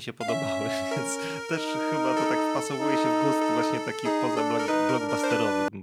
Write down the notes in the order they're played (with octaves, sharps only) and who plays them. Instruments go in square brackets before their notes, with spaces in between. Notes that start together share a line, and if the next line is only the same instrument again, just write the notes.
[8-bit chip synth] F5
[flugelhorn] C#4 [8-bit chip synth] E5
[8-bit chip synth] A#4
[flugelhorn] D#4
[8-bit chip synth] A4
[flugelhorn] D#4
[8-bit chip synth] A4
[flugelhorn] D#4 [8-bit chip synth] G#4
[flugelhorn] D4 [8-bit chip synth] A4
[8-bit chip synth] A#4
[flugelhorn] D#4 [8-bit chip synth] B4
[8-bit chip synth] A#4
[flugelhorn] D4
[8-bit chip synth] A#4
C5
B4